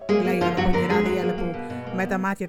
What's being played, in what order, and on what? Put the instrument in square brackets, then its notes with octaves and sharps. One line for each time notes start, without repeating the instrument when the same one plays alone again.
[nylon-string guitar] G#3 A#3 G#4
A#3
D3 F3 F4
F2 F#3 F#4
D3 A#3 A#4
F2 G#3 G#4
F#3
A#3
A#3
B2
B2
A#3
B2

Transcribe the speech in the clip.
Λέει όλο πονηράδι η Αλεπού με τα μάτια